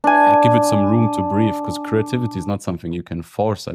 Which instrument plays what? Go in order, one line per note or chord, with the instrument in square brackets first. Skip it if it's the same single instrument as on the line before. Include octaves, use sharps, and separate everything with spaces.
[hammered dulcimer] D4 G#5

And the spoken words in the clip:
give it some room to breathe because creativity is not something you can force, I